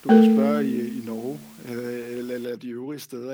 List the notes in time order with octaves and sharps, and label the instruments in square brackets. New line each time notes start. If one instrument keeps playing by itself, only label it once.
[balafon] A3 A4 A#4